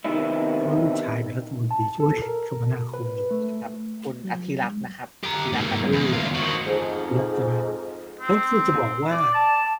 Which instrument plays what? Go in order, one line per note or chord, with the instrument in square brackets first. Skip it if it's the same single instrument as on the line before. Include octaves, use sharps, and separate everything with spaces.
[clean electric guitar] C3 D#3 B3 D#4 E4
[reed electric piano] A5
A4
A#4
B2
B4
A3
[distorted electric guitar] G4 A#5
G#2 A#3
E2
D2 F4
D#3 F#4
[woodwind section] F2 G#2
[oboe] C4
D5
A5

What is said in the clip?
เพราะลูกชายเป็นรัฐมนตรีช่วยคมนาคมอยู่ ครับ คุณอืมอธิรัตน์นะครับ อธิรัตน์รัตนเศรษฐ์วิรัตใช่ไหมทั้นคือจะบอกว่า